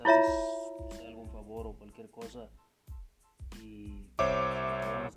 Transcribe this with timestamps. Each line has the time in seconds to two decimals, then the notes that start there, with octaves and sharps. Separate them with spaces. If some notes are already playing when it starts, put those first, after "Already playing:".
0.05 E4 F4 C#5 E5 A#5
4.19 C2 C5 C#5 E5 D6